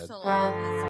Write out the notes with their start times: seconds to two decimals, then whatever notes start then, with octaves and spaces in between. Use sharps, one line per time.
0.25 G2 D3 F3 G3